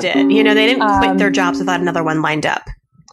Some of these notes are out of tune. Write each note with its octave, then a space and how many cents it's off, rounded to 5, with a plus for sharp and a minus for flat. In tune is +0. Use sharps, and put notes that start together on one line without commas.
C#4 +0 G4 +0